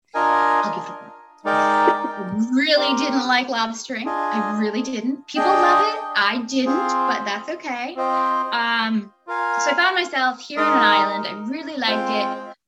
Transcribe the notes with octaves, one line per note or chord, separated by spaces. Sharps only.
D4 F4 A#4 D#5 G#5
G#3 D#4 A#4 D5 G5
C4 G4 A#4
D4 F4 G#4 D#5 G#5
D4 G#4 D#5 G5
C4 F4 G#4 C5
C4 F4 C5 D#5 G5
F4 A#4 F5 G#5
G#3 D#4 A#4 D#5
G#3 C4 F4 C5 G5